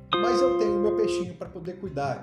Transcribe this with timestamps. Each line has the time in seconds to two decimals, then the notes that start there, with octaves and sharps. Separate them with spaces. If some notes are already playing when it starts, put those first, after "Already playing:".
0.13 F4 C5 D#6